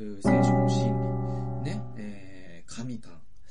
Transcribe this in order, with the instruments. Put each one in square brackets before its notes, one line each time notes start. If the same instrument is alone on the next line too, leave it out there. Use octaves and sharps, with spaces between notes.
[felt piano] B1 G3 C#4 B6